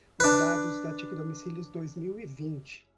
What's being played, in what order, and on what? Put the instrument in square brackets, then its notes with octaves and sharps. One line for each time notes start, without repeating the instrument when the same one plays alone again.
[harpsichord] D4 B4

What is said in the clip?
os dados da TIC Domicílios 2020.